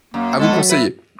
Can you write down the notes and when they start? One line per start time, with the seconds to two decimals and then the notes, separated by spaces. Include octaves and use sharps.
0.14 F#2 A#3
0.39 B1 G#3 A3 B3 A4
0.53 F#3
0.69 B4 E5